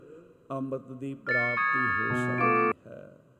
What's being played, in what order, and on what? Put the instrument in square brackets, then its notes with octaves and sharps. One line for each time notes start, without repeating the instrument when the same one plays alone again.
[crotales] F6 A6 C#7
C#6 D#6 G#6
[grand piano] B2
[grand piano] A3 B3 F4 [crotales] D6 D7